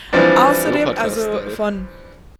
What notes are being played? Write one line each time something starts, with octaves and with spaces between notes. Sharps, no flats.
E3 F3 G3 C4 D4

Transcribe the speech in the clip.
Außerdem, also von,